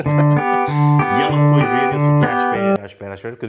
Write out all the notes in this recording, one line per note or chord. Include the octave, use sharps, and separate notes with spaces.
D3
B3 G4
D3
B3 G4
D3
B3 G4
D3
B3 G4
G3